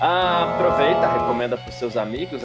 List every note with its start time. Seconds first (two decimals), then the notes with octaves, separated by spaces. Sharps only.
0.18 E2 F3 G#3 A#3 F4 E5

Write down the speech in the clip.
Ah, aproveita, recomenda para os seus amigos.